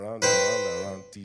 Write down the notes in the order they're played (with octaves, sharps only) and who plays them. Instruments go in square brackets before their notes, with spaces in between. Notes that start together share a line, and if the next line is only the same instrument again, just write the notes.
[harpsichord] B4 C5 G5